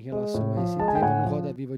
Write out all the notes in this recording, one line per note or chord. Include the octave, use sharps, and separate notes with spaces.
G#3
A2
F3
G#3 A5
G#5
G5
A2 F#5 G#5
F3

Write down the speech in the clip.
relação a esse tema. No Roda Viva